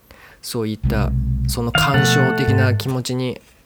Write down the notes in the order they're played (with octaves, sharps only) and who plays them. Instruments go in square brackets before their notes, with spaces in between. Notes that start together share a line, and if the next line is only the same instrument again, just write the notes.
[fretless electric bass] B1 C3 G#3
[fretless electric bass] D#3 [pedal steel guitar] F5
[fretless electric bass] B2 F3 [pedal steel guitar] A3 A4 F#5
[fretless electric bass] G#2